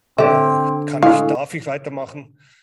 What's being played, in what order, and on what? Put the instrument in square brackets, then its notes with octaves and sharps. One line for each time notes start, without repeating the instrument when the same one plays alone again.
[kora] D3 G4 [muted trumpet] C4 [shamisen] E5
[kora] A2 [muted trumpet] G#3 [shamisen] F5